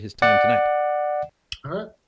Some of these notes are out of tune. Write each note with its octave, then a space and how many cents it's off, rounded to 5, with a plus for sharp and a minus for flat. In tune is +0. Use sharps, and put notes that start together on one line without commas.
D5 +15 F#5 +0